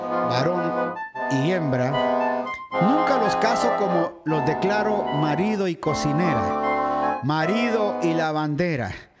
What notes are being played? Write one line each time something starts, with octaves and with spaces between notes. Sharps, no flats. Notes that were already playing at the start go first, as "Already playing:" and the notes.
Already playing: G#2 F3 G#3 B3
F4
G#4
B4
B4
A5
C3 G#3 B3 A5
B5
A5
C6
G#2 F3 G#3 C4 C6
C6
G#5
E5
D5
E5
D5
D2 C3 G#3 B3 A5
B5
D2 D3 A3 C4 C6
D6
D6
C6
G#5
G#2 G#3 B3 E5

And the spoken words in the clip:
varón y hembra, nunca los caso como los declaro marido y cocinera, marido y lavandera